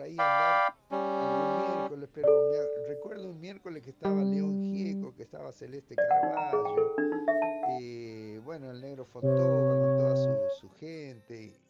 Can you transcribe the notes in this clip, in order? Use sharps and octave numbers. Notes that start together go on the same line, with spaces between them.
D5 F5 G5 B5
G3 C#4
A4 D5
G3
D5
F#5
D#4
A#5
G#4
G5
A4
D4
D#4
E5
A5
F#5
C3 C#5